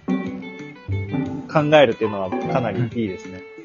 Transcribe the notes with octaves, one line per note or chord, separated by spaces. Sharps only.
F#3 G3 C4 F#4
G2
D3 F3 C4 D4
A5 B5 C6
B3 E4 F#4 C#5 G5
E3 F5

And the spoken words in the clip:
考えるっていうのはかなりいいですね。